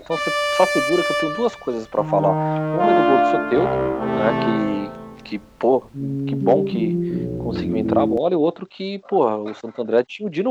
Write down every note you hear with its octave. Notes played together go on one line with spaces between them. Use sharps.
D5
D5
D#3
A3 D4 F4
C2
E2 C3 A3
C#3
G3
F3
B1
F2
A2